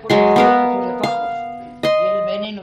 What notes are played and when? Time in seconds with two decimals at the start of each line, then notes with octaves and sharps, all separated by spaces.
0.10 F#3 G#3 C6
0.36 B3 A#4 F5
1.03 F5
1.83 D#5 C6